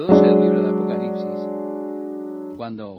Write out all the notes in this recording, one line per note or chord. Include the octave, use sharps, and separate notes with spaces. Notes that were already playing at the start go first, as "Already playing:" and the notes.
F#3 G#3 D4